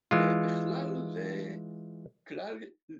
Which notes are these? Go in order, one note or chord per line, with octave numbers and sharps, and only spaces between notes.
E3 G#3 F4